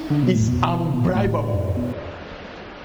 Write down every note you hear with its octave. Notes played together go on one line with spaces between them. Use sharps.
D3
B2
A2
B2
B2
A2
B2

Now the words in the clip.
is unbribable.